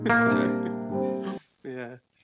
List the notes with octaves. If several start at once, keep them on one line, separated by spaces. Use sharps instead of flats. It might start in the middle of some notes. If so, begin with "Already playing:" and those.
Already playing: A#2 G#3 D#4
A#3
C3 G3 D4
D3 G3 C4